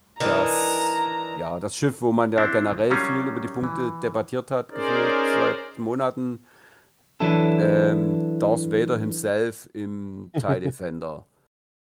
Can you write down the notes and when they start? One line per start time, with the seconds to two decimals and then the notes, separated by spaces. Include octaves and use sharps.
0.20 D#3 E3 D4 A#5
2.38 C4 D4 E4
2.90 D#3 F#3 G3 C#4 F4
3.64 E3
4.71 C#4 D#4 G#4 A#4 C5 D5
7.20 E3 F#3 D4 E4 A4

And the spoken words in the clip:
das, ja, das Schiff, wo man ja generell viel über die Punkte debattiert hat, gefühlt seit Monaten. Ähm, Darth Vader himself im TIE Defender.